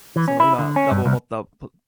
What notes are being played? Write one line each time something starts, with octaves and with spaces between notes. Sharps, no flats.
E3
C#4
E4
D3
C#4
G2
C2